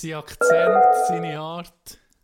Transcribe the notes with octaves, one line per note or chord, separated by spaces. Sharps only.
B4
E5
C5
A4
F#5